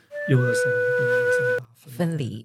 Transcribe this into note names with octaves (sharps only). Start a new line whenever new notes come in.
D5
B4